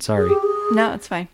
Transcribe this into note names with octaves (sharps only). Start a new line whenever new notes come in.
G#4
G4
G#4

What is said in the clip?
Sorry. No, it's fine.